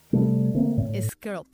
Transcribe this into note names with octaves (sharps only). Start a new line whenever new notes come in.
C3 G3 A3
D3 A3 A#3 C4
A2